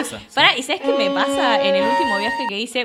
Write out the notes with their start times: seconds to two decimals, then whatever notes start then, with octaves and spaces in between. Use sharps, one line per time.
0.81 C#4
1.80 A#5